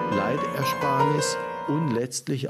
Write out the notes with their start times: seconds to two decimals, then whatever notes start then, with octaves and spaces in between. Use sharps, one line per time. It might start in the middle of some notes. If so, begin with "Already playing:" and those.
Already playing: E2 C#3 F3 A#3 D4 B4 B5
0.12 C5 C6
0.37 C#5 C#6
0.62 C5 C6
0.73 C6
0.81 B4 B5
0.99 A#4 A#5
1.18 C5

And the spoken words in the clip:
Leidersparnis und letztlich